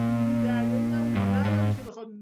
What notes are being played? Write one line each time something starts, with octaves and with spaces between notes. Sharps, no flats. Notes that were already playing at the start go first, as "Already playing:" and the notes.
Already playing: A#2
G2
G#2